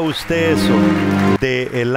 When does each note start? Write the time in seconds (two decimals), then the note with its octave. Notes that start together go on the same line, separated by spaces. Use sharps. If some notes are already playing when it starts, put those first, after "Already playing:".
0.20 G2 F3 D#4
0.83 G2 D3 G3 F4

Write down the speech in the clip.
usted eso, del